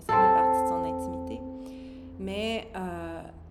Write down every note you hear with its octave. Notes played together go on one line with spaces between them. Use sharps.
C4 A4